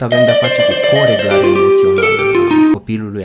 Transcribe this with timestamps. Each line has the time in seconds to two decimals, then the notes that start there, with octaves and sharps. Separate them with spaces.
0.12 D#5
0.29 D5
0.44 C5
0.60 D5
0.72 C5
0.84 D5
0.96 D#5
1.08 D5
1.19 C5
1.31 G4
1.44 F4
1.55 G4
1.98 A#4
2.03 A4
2.19 G4
2.35 F4
2.51 D#4